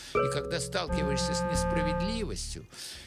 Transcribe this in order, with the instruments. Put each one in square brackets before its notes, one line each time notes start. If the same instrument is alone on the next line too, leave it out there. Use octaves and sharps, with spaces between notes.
[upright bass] C2 F3 [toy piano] G#4 B4 C#5
[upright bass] C2 F#3 [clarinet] F3
[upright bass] D1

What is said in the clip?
И когда сталкиваешься с несправедливостью,